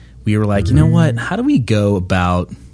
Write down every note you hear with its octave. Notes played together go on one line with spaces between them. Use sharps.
F#2
E2
G#2
E2
A#2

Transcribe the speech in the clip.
we were like, you know what? How do we go about